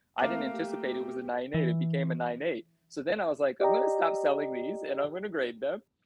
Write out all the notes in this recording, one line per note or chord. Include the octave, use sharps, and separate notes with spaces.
A3 A#3 C4 F5 D6
G4
E3
G4 D5 D#5 G5 A#5